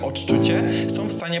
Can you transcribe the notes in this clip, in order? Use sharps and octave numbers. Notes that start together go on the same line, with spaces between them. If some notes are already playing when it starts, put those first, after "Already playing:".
Already playing: F#2 E3
A2 E3 G3 C#4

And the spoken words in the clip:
odczucie, są w stanie